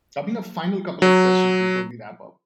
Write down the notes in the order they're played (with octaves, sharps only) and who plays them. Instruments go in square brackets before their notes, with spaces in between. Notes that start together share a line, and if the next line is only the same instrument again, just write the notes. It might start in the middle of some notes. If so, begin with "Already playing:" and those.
[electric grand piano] F#3